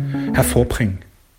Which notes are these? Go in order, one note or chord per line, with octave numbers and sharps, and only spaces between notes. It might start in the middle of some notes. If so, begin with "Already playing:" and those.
Already playing: C#3
C#4
A3
C#2 B3